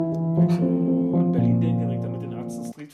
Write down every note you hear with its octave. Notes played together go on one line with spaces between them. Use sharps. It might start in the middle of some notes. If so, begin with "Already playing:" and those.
Already playing: E3 E4
E3
F3
C4
C4
F3
A#2